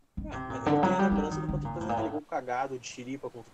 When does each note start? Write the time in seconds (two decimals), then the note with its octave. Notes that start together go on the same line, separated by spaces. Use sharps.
0.17 D#3
0.33 C3
0.50 A#2
0.66 D3
0.83 F#3
0.99 G3
1.11 G3
1.15 F#3
1.31 D#3
1.49 D3
1.65 A#2
1.81 A2
1.89 A#2
1.97 A2